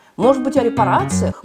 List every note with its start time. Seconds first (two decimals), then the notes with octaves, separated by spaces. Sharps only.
0.22 D#4
0.56 C#4
0.77 C3
0.99 C#3
1.10 F#2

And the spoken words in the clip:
Может быть, о репарациях?